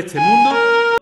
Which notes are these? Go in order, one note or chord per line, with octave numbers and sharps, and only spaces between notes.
G#5
A#4